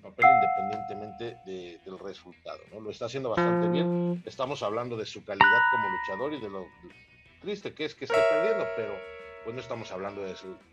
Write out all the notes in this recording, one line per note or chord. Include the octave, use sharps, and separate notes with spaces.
F5 F#5 E6 C7
F3
A#5 B5 F#6
A#4 C#5 E5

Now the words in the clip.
papel independientemente del resultado. ¿no? Lo está haciendo bastante bien. Estamos hablando de su calidad como luchador y de lo triste que es que esté perdiendo, pero pues no estamos hablando de su